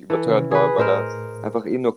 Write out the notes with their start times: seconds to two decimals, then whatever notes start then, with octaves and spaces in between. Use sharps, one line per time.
0.10 E3 A4
0.26 C3 D#3 C#4
0.51 G#4 B4
0.78 A2 A#4 C5 D#5